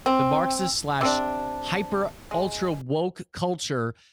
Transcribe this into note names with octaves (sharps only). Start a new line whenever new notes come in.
C4
C3 C4 D4
G#3